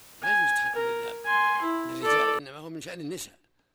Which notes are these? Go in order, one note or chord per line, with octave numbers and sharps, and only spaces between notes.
G#5
A#4
G#5 C6
E4
A4 D5